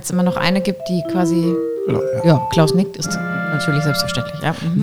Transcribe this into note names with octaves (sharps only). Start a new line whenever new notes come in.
C5
E5
E4
A#4
G4
C5
A5
G4
F3 G#3 D5 F5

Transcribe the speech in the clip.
es immer noch eine gibt, die quasi, genau, ja. ja, Klaus nickt, ist natürlich selbstverständlich, ja. Mhm.